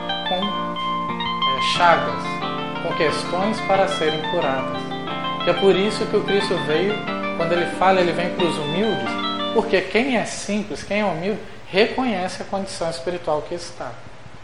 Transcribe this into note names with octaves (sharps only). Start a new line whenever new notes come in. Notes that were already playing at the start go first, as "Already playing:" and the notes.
Already playing: F3 A#3 D4
G5
A5
F3 A#3 D4 C6
C6
F3 A#3
A#5
C6
C6
C6
D3 F3 A3 C4 E5
D5
E4
F4
D3 F3 A3 C4 G4
A4
A#4
C5
D3 F3 A3 C4 A4
F4
E4
F4
D3 F3 A3 C4 A4
E5
G5
A5
D3 F3 A3 C4 A#5
D5
G4
G4
D3 F3 A3 C4 E4
C5
E5
G5
D3 F3 A3 C4 E5
G5
D3 F3 A3 C4 A5
A5
F5
G5
F5
G3 A#3 D4 E5
D5
E5
G5
G3 A#3 D4
G3 A#3 D4 A#5
A5
G5
G3 A#3 D4 F5
F5
E5
D5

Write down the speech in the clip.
com é, chagas, com questões para serem curadas. Que é por isso que o Cristo veio, quando ele fala, ele vem para os humildes, porque quem é simples, quem é humilde, reconhece a condição espiritual que está.